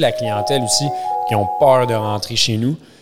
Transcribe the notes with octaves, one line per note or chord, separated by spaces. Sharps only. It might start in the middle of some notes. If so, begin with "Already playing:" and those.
C#5 D#5
G#5
F#4 F#5
E5
C#5
F#4 F#5
G#5
B4
F#5
F#4
G#5
F#4 A5
B4
B5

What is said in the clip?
la clientèle aussi qui ont peur de rentrer chez nous.